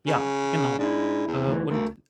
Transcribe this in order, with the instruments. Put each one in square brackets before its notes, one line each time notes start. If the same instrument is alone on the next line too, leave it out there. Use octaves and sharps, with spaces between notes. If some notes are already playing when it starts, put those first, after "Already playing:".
[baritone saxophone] C#3
[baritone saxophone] G#2 [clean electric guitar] D4 E4
[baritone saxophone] E2
[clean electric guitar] D2 E3
[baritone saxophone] D2 [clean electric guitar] A3 A#4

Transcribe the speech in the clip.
Ja, genau. Äh, und